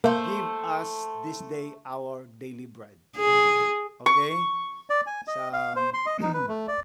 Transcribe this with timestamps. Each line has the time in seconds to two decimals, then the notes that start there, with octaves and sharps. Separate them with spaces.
0.04 A3 A#3 C5
3.17 G#4
4.06 C#6
4.90 D5
5.07 G#5
5.27 D#5
5.53 F5
5.76 C5
5.93 C6
6.06 D#5
6.22 D#4
6.34 B4
6.48 A3
6.68 D5